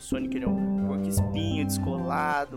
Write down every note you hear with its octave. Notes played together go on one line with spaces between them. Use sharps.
C4
G3
G2
G2
C4
F3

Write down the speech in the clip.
Sonic ele é um porco espinho, descolado.